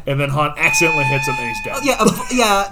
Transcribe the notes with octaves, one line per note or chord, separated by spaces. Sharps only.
A5 D#7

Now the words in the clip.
And then Han accidentally hits him and he's dead. yeah, a, yeah.